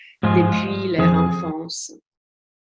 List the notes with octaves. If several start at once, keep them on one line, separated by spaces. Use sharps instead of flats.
G#2 F3 G#3 F4
F2 F3 G#4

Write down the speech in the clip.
depuis leur enfance.